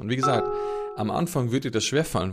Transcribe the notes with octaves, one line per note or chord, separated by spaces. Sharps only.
F#4 G#4 E6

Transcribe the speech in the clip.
Und wie gesagt, am Anfang wird dir das schwerfallen.